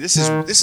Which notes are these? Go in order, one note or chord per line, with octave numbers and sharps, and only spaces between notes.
D#3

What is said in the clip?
this is this